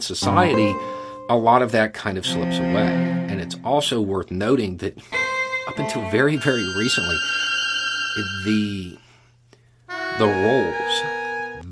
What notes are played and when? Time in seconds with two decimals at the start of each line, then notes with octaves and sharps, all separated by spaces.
0.22 G2
0.54 C5
2.22 C3 F3
5.12 C5
5.76 A3
6.40 F6 G6
9.90 E4 F#4
10.24 B3 A#4 G#5
10.73 G#5